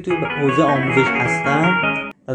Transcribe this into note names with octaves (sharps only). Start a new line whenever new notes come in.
E3 G#4
A#4
B3 B4
E3 C#5
B3 D#4
E4
F#4
E3 G#4
A#4
A#3 C#4 F#4
G#4
E3 G#4
A#3 C#4
D#3 A#4
G#3 C#4 D#5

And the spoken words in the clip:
توی حوزه آموزش هستم و